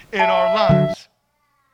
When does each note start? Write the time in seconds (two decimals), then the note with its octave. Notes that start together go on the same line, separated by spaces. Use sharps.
0.19 E5 A5
0.69 D3 F#3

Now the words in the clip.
in our lives.